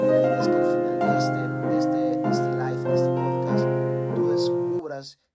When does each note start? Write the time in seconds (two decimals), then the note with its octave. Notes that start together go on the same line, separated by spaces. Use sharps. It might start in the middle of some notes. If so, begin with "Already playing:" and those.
Already playing: C3 G#3 C4 D#4 C5
0.09 D#5
0.24 F5
0.39 D#3 G#3 C4 F4
1.01 C3 D#3 G#3 F5
1.63 D#3 C4 D#4
2.24 C3 G#3 F4 F5
2.85 C3 F3 C4 C5
3.16 A#4
3.47 C3 G#3 C4 F4
4.09 A#2 F3 A#3